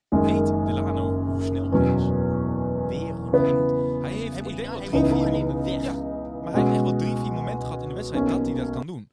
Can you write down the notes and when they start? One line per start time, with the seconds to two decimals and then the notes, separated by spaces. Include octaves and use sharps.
0.12 F#1 F#2 D#3 G#3 D#4
1.72 E2 B2 F#3 C#4
3.33 C#3 E3 B3
4.93 C#2 C#3 E3 B3 D#4
6.54 B2 G#3 C#4 F#4
8.14 B1 B2 A#3 C#4